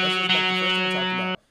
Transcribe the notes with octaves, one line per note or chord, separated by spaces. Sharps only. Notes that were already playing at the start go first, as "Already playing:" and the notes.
Already playing: F#3
F#3